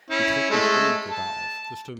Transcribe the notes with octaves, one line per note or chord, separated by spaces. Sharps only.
C#4 E4
G#3 A3 A4
A5